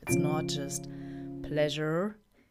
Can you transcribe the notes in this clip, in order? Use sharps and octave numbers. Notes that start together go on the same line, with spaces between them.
C#3 F3 D7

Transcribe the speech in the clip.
It's not just pleasure